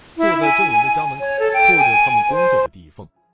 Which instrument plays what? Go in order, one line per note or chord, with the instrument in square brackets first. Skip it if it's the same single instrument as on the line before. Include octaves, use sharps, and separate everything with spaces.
[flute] E4
G#5
C#5
A4
G5
G#5
C5